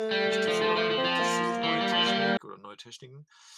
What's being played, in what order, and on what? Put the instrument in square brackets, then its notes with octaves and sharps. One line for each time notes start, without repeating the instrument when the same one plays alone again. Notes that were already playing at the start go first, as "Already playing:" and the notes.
Already playing: [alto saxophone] A3
[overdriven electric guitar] G3
G3
F3
F3
[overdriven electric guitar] F3 [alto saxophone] A3
[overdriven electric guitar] F3
[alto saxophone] C4
[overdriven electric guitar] F3
[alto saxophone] A#3
[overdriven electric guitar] E3
G3
F3
G3